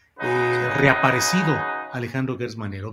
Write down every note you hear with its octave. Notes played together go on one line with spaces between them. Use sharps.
C#3 F#3 D#4 G#4 B4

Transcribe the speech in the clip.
eh, reaparecido Alejandro Gersmanero.